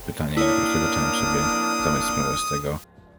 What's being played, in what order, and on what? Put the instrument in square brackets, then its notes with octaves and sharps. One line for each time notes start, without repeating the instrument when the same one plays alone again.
[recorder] A#3 [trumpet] D4 [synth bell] E4 C#5 [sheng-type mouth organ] D#6